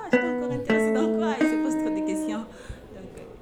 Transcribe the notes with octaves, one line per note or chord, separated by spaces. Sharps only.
B3
A3
D#4